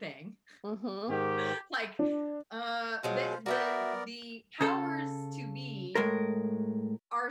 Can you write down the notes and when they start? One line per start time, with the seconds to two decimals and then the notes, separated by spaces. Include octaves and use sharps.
1.09 G#2 D#3 G4
1.99 D4
3.03 B2 F#3 G#3 F4 C5
3.46 B3 F#4 A#4 D5 E5 G5
4.61 C#3 A4
5.95 A2 G#3 A#4